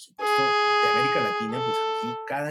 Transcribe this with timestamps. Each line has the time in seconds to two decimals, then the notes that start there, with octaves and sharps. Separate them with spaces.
0.22 G#4
1.51 A4